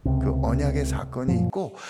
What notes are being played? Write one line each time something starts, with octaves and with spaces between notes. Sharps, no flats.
C#2 C3
F#2 A#2 F3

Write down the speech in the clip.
그 언약의 사건이 있고